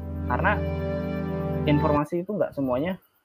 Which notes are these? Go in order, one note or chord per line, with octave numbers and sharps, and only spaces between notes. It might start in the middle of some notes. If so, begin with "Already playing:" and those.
Already playing: E2 D3 G3
D5
A4